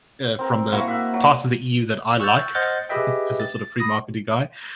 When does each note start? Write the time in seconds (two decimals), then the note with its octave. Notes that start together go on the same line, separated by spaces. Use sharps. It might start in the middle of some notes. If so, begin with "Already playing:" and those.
0.39 C4 A#4
0.72 A#3 E4 F#4
0.88 E5 F#5
1.14 F#3
2.20 C#6 E6 F#6 G6 A6
2.55 C5 D#5 F#5 F6 G6 A6
2.89 G4 G#4 B4 D#5 E5 G5
3.40 A6
3.79 B5 D#6 A#6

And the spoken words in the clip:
uh, from the parts of the EU that I like as a sort of free marketing guy.